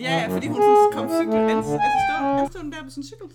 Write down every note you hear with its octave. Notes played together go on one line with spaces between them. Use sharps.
E3
F#2
A#2
G#4
A2
E4
A3
D3
G#5
G5
C#4